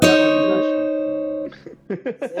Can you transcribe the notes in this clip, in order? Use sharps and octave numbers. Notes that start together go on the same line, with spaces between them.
D#4 C5 C#5